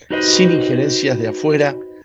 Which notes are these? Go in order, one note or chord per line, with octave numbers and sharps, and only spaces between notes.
D#4 F#4 G4 B4 C5 D#5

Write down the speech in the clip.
sin injerencias de afuera,